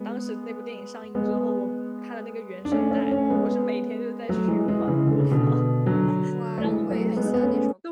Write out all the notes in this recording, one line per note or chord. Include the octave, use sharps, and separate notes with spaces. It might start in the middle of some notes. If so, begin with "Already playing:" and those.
Already playing: G#3 B3
G#3 B3
D4
A3 C#4
A3 C#4
A3 C#4
G#3 B3
F#3 A3
E3 G#3
E3 G#3
C#3 E3
D3
C#3
B2 D3
D3 F#3
A3
E3 G#3
F#3 A3
G#3 B3
B3
A3 C#4